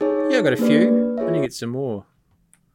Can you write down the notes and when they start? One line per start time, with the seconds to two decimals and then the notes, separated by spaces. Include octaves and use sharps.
0.01 D#4 G#4 C#5
0.59 A#3 D4 G4 B4 D5
1.18 F4 G#4 C#5 E5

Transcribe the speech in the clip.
Yeah, I've got a few. I need to get some more.